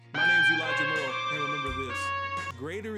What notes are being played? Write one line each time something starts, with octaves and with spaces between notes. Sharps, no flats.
G5 G#5
C5 C#5
C5 D6
C#5